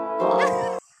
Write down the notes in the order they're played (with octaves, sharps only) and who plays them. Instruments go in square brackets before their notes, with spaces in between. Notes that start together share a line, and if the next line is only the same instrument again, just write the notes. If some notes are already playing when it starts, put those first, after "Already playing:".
Already playing: [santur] A3 C#4 E4 B4
F#3 A#3 D#4 C5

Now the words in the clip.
哇塞，